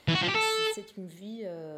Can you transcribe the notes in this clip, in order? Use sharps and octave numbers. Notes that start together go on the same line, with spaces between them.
E3
F#4
F3
G4
A4